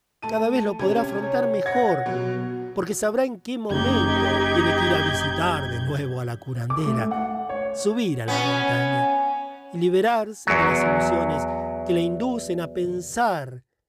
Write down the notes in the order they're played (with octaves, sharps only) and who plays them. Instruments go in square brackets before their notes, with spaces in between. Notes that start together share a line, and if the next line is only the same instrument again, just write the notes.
[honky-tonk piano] A3 A5 D#7
[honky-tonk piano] C3 C#4 [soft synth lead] G#6
[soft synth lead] C#5
[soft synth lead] F#5 [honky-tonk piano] G#6 A#6 C#7
[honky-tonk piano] B2 F#3
[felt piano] F#1 [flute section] D#4 G4 [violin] G6 G#6
[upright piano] D6
A3
F#5
C#5
[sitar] B3 C#4 [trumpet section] G#5
[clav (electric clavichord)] E2 F#3